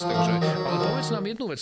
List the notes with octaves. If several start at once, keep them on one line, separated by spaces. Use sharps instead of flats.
F3
A#3
F3 A3
F3
D#3 F#3
F#3
F3
D#3 F#3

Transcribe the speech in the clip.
Takže, ale povedz nám jednu vec.